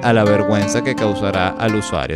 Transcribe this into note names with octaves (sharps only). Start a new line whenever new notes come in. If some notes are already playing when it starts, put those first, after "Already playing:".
Already playing: C3 F#3
D4
A3
C4
A3
F4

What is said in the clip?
a la vergüenza que causará al usuario.